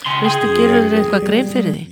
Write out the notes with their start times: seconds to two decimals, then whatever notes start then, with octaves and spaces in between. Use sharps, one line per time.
0.06 C#3 C6
0.26 G#4 G5
1.22 G3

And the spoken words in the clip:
veistu, Ég- gerur þér eitthvað grein fyrir því?